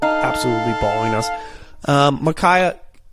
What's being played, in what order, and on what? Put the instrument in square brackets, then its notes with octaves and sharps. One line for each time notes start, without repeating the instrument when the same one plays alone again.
[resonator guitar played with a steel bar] D#4 [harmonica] A4 [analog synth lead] F5